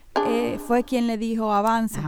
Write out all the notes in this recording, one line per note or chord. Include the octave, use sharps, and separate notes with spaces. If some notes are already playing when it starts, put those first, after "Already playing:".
D4 G#4